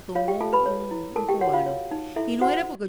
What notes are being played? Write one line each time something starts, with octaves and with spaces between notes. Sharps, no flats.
F4 C#5 F5
G4 G5
F4 A4 A5
B4 B5
C#5
E4
A4 A#4 A5
G4 G5
F#4 C#5 F#5
F4 F5
C#5
D#4
E4 A4 E5
F#4 C5 F#5